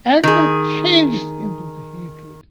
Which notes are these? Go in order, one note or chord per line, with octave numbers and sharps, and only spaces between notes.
D#3 G#4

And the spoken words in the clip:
anger changes into the hatred